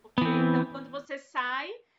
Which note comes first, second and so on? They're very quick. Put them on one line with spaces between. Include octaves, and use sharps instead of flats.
B3 E3 C4